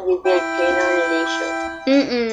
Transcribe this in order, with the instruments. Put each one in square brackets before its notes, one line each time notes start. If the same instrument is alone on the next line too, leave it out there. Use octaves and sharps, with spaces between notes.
[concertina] E4 G5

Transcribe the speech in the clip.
mag-build kayo ng relation sa Mm-mm.